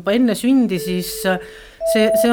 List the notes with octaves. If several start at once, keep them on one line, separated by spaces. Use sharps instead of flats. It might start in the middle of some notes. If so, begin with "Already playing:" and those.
A4
E5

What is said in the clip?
juba enne sündi, siis see, see